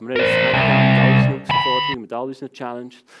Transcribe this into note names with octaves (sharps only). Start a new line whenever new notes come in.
A#4 C5
C2
D2 B5